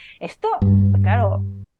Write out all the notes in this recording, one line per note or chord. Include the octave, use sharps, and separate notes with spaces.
G2